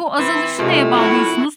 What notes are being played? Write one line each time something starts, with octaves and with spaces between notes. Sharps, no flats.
E3 C4
A2 C3 G#3 F4 A#4 E5
F#3 E4 F#4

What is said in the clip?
bu azalışı neye bağlıyorsunuz?